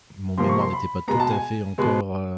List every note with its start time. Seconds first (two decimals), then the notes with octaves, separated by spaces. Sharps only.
0.38 C3 F3 A#3 C6
0.49 C#6
0.61 C6
0.73 B5
1.08 B2 G#3 B3 A#5
1.20 A5
1.31 G#5
1.78 B2 G#3 B3